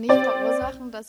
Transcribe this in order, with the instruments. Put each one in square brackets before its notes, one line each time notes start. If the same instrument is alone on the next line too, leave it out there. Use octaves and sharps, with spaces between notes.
[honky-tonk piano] C4 D5